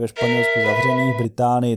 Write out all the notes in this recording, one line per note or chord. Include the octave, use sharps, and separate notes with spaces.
A#4 E5
B4